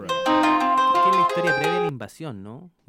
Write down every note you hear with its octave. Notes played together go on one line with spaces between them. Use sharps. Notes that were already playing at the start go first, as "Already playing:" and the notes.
C5
C4 D#4
F4
C4
C5
C4 F4
F4
G#4 C5
G5
G#4